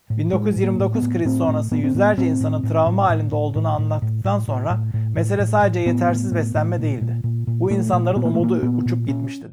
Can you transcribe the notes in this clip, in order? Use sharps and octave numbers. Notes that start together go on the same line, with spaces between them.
A2
A2 G#3
A2
A#3
A2
B3
A2
A2 C4
A2
A2 B3
C4
A2 B3
A2 C4
A2
A2
A2
A2
A2
A2
A2
A2
A2
A2
A2
A2
A2
A2
A2
A2 B3
A2
A2
A2
A#2
A#2
A#2
A#2
A#2 A3
A#2
A#2 B3
A#3
A3
A#2 A#3
A#2 B3
A#2
A#2 C#4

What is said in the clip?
1929 krizi sonrası yüzlerce insanın travma halinde olduğunu anlattıktan sonra mesele sadece yetersiz beslenme değildi. Bu insanların umudu uçup gitmişti